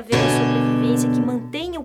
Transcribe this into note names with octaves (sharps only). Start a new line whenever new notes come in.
B2 D3 C#5 D5 G#5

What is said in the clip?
a ver com a sobrevivência, que mantenha o